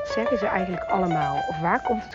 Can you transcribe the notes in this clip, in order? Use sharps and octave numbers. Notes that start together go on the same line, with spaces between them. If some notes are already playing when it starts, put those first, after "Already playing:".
Already playing: D5
C#5
D5
E5
F5
E5
F5
F5
F#5
G5
G5
F#5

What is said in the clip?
zeggen ze eigenlijk allemaal? Of waar komt het